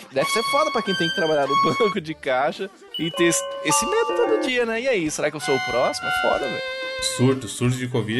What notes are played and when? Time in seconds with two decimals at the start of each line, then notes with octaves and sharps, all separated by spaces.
0.22 C#6
0.87 G6
1.46 C#6
2.94 F#7
3.14 C#5 C6
3.69 A5 D6 F7
4.09 F4 C5 C#5
4.23 D#4 G5
5.41 F#5 C6
6.00 F5 F#5
6.42 C5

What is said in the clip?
Deve ser foda pra quem tem que trabalhar no banco de caixa e ter esse- esse medo todo dia, né? E aí, será que eu sou o próximo? É foda, velho. Surto, surto de Covid.